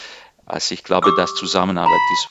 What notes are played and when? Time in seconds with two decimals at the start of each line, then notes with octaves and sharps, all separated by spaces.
1.02 G4 D6 E6
1.86 A#5 B5